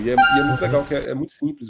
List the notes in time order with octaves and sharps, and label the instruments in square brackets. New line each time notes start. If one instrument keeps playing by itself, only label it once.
[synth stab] G5 F6